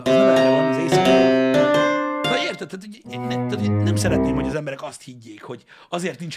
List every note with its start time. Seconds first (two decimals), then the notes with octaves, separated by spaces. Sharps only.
0.06 C3
0.36 A#5
0.92 F#3
1.05 C3
1.54 D4
1.74 C5
2.24 F5
3.05 B2
3.56 G#2
4.04 C2